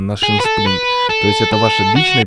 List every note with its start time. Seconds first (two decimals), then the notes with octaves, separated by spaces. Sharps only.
0.23 G#4
0.40 B4
0.45 A4
0.66 B4
1.09 A4
1.52 A4
1.96 F#4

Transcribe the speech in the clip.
на шинсплинт. То есть это ваше личное